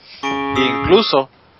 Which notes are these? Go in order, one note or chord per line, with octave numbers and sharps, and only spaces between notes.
C#3 C#6 D7
D#6 E6 C7